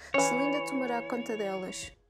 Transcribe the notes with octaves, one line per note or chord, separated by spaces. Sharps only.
E3 C#4 C#5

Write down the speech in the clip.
Celinda tomará conta delas.